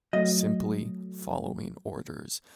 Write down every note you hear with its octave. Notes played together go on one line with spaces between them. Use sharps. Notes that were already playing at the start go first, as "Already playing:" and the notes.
F#3 A3 D#5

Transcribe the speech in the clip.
Simply following orders.